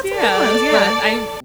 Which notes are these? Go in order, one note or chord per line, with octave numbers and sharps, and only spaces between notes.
A4 D5